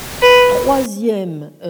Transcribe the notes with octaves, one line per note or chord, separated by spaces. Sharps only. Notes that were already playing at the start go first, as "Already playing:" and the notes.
B4